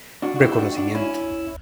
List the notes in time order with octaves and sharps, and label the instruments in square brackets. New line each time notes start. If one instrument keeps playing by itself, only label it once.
[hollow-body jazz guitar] D4 F#4
F#4
E4 G4
E4
D4 F#4
D4 F#4
C#4 E4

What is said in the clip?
reconocimiento.